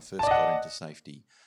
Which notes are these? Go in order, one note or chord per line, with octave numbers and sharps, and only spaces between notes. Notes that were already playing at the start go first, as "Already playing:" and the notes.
D5 D#5 F#5 A5